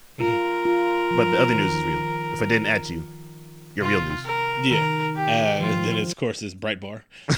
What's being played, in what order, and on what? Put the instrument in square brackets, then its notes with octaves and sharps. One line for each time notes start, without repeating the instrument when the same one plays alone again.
[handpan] F4 [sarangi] A#4
[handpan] F4
F3
D#3
D#3
[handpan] C3 [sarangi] F4
[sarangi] A#4
[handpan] D#3 [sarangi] A#4
[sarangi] G4
[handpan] F3 [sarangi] F4